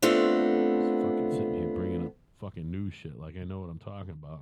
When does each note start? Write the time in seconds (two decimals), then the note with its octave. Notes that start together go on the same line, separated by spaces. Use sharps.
0.02 A3 B3 C4 D4 F4 A4